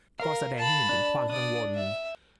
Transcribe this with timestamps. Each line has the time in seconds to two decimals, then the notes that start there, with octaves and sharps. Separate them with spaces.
0.20 A#4 F5
0.58 A5 B5
0.89 D4
1.30 D4 D5 D#6
1.75 E5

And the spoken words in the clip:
ก็แสดงให้เห็นถึงความกังวล